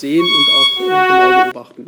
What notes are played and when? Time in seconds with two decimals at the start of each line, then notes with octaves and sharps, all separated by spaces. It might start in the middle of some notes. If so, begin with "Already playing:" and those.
0.19 C#6
0.78 F#4